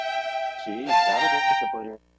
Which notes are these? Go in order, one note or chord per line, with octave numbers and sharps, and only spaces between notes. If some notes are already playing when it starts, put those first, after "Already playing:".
Already playing: E5 G5
F5 A5
G5 A#5